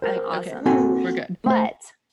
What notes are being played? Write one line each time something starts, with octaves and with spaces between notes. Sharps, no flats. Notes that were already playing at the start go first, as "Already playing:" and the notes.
A#4 C5
A#3 C4 F#4 A4 F#5 G#5
A3 C5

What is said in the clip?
I'm Like, okay. awesome. Mm. We're good. But